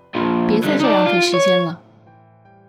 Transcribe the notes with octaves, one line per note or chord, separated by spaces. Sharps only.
A#2 F3
D3 G3
D#4 D5
F4
C#5